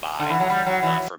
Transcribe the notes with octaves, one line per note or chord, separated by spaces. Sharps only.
D3
E3
F#3
G3
F#3
E3